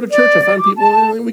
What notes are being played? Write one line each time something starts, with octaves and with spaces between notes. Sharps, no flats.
D5
D6
A5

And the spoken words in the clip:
to church, I find people and we